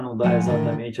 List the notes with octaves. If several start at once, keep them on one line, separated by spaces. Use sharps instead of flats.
A2 F3 F#5 G#5
A2 D3 D#3 F#3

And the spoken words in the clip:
não dá exatamente